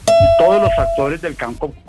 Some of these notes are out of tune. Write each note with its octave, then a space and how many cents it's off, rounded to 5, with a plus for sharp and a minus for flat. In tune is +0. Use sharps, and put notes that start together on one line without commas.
E5 +25